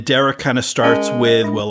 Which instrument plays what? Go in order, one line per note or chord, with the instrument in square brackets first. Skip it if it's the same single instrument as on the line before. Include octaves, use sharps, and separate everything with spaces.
[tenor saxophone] G#3 [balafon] C#4 A#4
[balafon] A#4 D#5
G#3 D4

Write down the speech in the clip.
Derek kind of starts with, "Well,